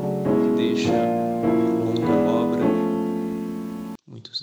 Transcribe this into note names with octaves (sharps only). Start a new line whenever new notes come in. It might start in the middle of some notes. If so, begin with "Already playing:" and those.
Already playing: C#3 F#3 A3 D4
B2 G#3 C#4 E4
A#2 F3 A#3 D4 F4
A#2 F3 A#3 C#4 E4
E3 G#3 B3 D4
F3 A3 C#4